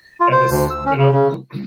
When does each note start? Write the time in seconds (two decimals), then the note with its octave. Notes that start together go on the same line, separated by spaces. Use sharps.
0.20 F4
0.32 C5
0.51 D2
0.70 E6
0.86 C#4
0.98 C#3
1.13 C#3